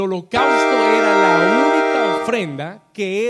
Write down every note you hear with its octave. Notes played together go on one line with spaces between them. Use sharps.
D#4 G4 A#4 E5 F5 D6